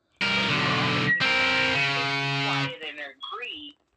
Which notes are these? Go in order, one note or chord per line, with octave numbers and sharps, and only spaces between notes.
G2 A#4
B1 D3
C4 A#4
C#3